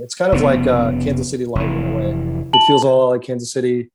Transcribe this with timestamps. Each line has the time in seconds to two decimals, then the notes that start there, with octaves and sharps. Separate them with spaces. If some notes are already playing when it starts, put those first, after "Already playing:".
0.32 F1 C#3 B3
1.55 F1 E3
2.53 A5 F#7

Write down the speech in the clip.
It's kind of like uh, Kansas City light in a way. It feels all like Kansas City.